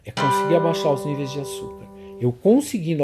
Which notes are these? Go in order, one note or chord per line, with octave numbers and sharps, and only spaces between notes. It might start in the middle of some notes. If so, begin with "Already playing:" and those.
G3 B4 C5